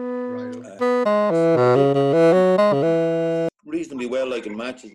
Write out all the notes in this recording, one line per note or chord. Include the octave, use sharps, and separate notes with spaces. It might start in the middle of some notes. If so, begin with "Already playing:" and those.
Already playing: B3
B3
G#3
E3
B2
C#3
C#3
E3
F#3
G#3
C#3
E3